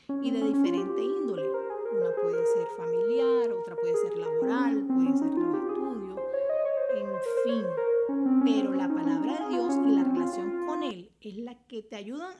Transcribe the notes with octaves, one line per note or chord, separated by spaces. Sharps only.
C#4
C4
C#4
C#4
F4
G4
C5
A#4
G#4
A#4
C5
G#4
A#4
A#4
G#4
G#4
A#4
C4
C#4
C4
C#4
D#4
F4
G4
G#4
C5
C#5
D#5
C#5
C5
C5
C5
C5
A#4
C5
C#5
C5
A#4
C#4
C4
C#4
C4
C#4
D#4
C#4
D#4
F4
G#4
F4
C#4
C#4
C4
F4
F4